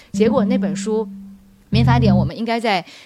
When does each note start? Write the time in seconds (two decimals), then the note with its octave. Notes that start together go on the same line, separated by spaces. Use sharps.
0.14 G3
0.25 A3
0.37 G3
1.73 E1 E2 C3 F#3
1.89 B3
2.04 G3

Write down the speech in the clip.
结果那本书《民法典》，我们应该在